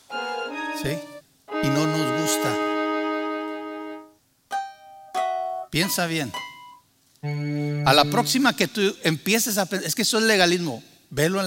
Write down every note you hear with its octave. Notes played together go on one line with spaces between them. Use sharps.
A#3 B3 G#4 C5 G#5 F6
D4 D#4 A#5 D#6 G#6
D5
D#4 G#4
D#5 G5
F#4 D#5 E5
D#5 B5
B5 C6
D3 C#7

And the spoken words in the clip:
¿Sí? Y no nos gusta. Piensa bien. A la próxima que tú empieces a pensar, es que eso es legalismo, velo en